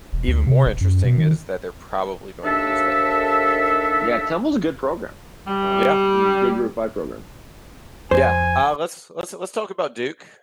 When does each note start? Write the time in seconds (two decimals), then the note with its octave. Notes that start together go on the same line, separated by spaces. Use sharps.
0.13 E1
0.27 D2
0.47 C3
0.66 F1
0.81 F#2
1.04 B2
1.17 D#3
2.44 D#2 D4 A4 E5
5.47 G3
8.11 F2 C5 G#5